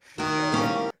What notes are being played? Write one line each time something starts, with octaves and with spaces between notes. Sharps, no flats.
D#3 F#4 A#4
A2 G3 A#3 C4 C#4